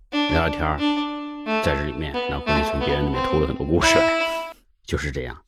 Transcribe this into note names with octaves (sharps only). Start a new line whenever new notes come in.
D4
D4
A3
B3
A3
B3
C4
E4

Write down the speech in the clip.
聊聊天在这里面，那或你从别人那边偷了很多故事来，就是这样。